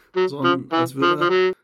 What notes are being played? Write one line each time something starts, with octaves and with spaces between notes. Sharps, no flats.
F#3
F3
E3
F3
F3
F#3